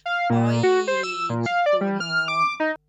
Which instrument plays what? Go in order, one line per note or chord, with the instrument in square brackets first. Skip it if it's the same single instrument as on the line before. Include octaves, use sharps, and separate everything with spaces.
[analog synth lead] F5
A#2
F#4
C5
E6
A#2
F5
D5
G3
F6
D6
D#4